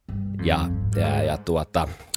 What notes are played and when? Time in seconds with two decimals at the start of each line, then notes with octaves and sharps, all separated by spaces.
0.09 G2
0.39 F2
0.70 G2
0.81 G#2
0.92 G2
1.04 G#2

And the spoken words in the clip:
ja ja, ja tuota,